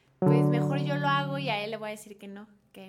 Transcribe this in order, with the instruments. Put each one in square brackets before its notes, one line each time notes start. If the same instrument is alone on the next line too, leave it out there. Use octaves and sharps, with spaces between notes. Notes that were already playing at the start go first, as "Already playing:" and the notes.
[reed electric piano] D3 F#3